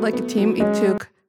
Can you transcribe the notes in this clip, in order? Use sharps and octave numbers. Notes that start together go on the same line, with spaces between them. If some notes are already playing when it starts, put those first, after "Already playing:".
Already playing: F#3 A3 B3
B3
F#3
G#3 C#4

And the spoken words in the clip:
like a team. It took